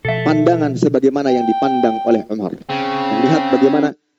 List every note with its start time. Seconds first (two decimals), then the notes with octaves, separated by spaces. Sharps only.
0.05 B2 F3 A4 E5
1.27 G5
2.69 C#3 C4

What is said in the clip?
pandangan sebagaimana yang dipandang oleh Umar. Dan lihat bagaimana